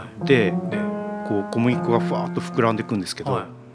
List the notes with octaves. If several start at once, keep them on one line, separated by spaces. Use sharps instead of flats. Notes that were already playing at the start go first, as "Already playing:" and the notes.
F3
F#3
G#3
F3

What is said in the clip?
でこう小麦粉がふわっと膨らんでいくんですけど、